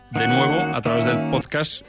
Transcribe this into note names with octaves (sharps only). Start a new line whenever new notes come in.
D#3 A#3 C#4 F#4 F#5
D#3 A#3 C#4 F#4 E5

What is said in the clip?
de nuevo a través del podcast